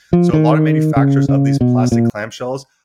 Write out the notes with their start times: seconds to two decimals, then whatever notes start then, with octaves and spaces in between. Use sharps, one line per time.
0.13 F3
0.33 D#3
0.96 C#3
1.29 C#3
1.61 B2
1.92 A#2